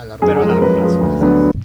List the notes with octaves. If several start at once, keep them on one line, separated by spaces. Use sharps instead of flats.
F#2 G#4
G#4
F3 G#3
A#4
F#2 B4
F3 G#3
D2
D3 F#3 B3